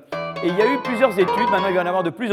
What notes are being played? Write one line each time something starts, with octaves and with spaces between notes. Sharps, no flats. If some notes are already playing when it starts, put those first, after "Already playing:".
E2 D5
C#5
F3
B4
F2 C5
F2
A#4
B4
C5
G#3 C#5